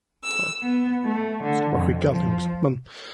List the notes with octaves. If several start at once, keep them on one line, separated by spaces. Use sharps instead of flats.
E6
B3
A3
D3
F2
F3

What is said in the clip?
Ja. Jag ska bara skicka allting också. Men,